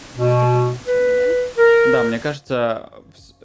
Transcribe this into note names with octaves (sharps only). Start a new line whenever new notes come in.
B2
B4
A#4